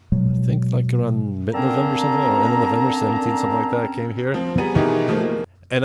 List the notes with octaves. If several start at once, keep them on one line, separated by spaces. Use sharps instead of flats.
B2 F#3 G#3
D3 A#3 C4 C#4 A5 A#5
F3 C4
G3 B3 G#4 A#5 D#7
B2 D#3 E3 D#4 G4 G#4
D#3 F3 A3 A#3
A#3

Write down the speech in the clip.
I think like around mid-November, something, like, or end of November, 17, something like that. I came here, and